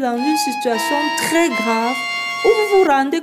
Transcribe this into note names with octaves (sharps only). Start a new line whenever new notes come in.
G#5
E4 A#5
E5 C6
F5 C#6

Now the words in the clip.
dans une situation très grave où vous vous rendez